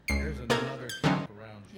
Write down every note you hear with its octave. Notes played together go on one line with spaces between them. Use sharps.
C#2 C7
C3 A#3 D#4 A4 A#4 G#6
G6
D3 E3 F#3 C4 C#4 D#4